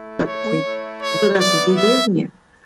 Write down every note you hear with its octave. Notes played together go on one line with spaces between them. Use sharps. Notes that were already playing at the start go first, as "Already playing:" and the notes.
Already playing: A3 E4
C#5
A3 E4
C#5
B3 E4 D5
E5